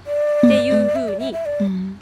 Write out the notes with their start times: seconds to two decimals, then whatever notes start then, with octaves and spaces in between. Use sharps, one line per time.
0.06 D5
0.95 E5
1.08 D5
1.20 E5
1.33 E5
1.45 D5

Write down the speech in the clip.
っていう風にうん。